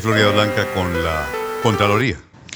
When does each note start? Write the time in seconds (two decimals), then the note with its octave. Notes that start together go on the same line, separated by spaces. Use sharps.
0.12 D#5
0.16 B2 G3 C5
0.94 B4
1.33 A4
1.62 A4
1.73 G4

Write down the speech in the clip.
Florida Blanca con la Contraloría.